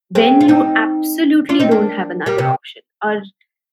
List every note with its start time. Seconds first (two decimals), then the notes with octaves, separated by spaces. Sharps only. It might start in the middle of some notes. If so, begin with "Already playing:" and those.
0.15 G#3 C4
0.41 F4
0.48 C4 D#4
1.49 D4 F4
1.60 C4 D#4
1.71 A#3 D4
2.26 G3 A#3
2.38 C3